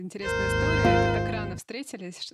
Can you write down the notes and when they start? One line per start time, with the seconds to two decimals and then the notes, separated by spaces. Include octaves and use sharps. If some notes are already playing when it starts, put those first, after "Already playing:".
0.23 G#1 D#2 A#4 C5
0.85 G#3 C4 F4